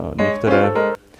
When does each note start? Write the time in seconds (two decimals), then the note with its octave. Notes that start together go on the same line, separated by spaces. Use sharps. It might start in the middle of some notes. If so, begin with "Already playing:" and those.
0.19 G#3 C#5
0.47 C#4 F4 C5
0.63 A4
0.75 G#3 A#4